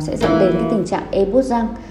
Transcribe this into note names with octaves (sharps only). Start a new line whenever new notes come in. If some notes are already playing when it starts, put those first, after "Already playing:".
E3 A#3